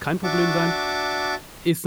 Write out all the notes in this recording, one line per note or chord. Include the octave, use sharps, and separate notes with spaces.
D4 F#4 E5 A5 C#6 D6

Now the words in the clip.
kein Problem sein. Ist